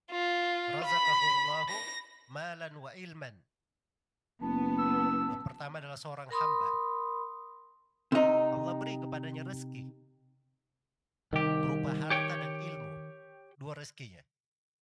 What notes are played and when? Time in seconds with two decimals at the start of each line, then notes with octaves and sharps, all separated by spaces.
0.12 F4
0.85 B5
1.69 A#6
4.42 F#1 B3 A5
4.79 E6
6.31 A#4 B5 C6 D#6
8.12 C3 D#4
11.33 C2 D#3 G4
12.10 G4 C#5 G5